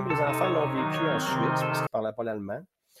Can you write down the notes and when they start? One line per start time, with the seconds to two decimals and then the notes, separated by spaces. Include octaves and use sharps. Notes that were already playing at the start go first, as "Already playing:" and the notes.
Already playing: C3
0.10 A4
0.27 D#4
0.44 C#5
0.61 D#4
0.78 D#3 F#3 D#4
0.94 C#5
1.11 C4
1.29 C3 D#3 C4
1.45 D#4
1.62 A4